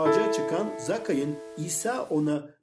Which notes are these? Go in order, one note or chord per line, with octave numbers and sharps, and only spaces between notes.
E4 A4